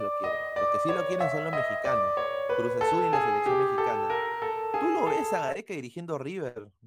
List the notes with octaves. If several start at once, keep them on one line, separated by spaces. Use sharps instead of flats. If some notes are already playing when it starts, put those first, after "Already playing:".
Already playing: D5
D#5
D5
C#5
E5
D#5
D5
C#5
B4
A4
G#4
G4
A4
A#4
A4
G#4
A4